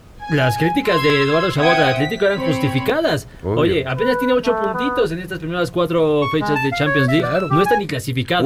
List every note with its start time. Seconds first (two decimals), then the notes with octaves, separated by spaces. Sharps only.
0.21 G#5
0.85 C6 E6 G#6
1.56 C4 E5 F#5 G5 D#6 G#6
1.99 B6
2.35 C4 C#5 B5
3.95 B4
4.44 A3
4.74 B3
6.22 C#6
6.41 G#3
6.55 A5
6.72 F5
6.86 C#5
7.08 E5
7.22 D5
7.34 E6
7.50 G4
7.66 G#5